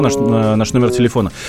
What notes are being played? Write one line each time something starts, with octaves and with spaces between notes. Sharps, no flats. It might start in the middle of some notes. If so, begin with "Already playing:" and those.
Already playing: C#3
B2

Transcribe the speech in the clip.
наш, наш номер телефона.